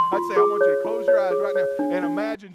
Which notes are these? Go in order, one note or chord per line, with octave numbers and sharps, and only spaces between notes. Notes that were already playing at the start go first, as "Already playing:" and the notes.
Already playing: C6
F4
G#4
C#5
F4
C#5
G#4
C#5
D4
D4